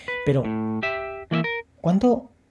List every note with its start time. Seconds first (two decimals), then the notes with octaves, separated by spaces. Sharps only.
0.08 B4
0.45 A2
0.83 G4 E5
1.31 E3 A#3 D5 E5
1.44 A#4